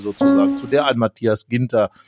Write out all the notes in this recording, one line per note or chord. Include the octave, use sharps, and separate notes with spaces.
C#4